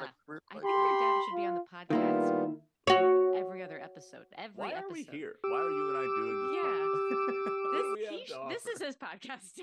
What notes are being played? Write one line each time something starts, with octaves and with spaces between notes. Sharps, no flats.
G4 B5 C6
F4
D#3 G3 A#3 B3 E4 F4
F#4 C#5
G4 D6 E6